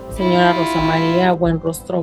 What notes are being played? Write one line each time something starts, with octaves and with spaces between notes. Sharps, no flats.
E4 F4